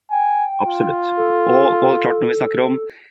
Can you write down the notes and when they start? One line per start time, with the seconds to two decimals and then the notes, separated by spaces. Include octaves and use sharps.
0.11 G5 G#5
0.66 F4
1.17 A4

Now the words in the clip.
Absolutt. Og, og klart, når vi snakker om